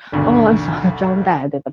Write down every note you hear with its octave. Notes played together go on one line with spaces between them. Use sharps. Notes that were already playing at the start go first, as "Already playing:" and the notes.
G#1 D2 G2 B2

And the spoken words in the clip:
包括小的张岱，对吧？